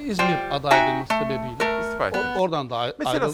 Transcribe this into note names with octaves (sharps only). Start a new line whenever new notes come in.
G3 F4 C5 G5
D#4 F#4 E5 G5 G#5
A3
A3 A#4
B3